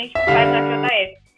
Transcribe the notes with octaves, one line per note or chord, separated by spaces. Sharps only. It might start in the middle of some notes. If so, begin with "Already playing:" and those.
E5
D3 G3 F5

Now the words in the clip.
gente faz no FJF,